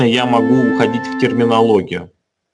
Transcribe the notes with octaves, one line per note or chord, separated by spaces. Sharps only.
C4 A4